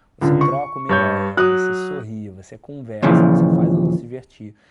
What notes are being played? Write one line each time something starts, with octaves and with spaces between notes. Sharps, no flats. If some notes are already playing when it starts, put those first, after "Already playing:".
C#2 D3
C#6
G2 C#5 G6
F#3 D#6 F#6
D#2 A#2 C#3 E3 F3